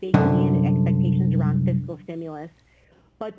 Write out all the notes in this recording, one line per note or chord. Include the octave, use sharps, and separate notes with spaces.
C2 F#2 D3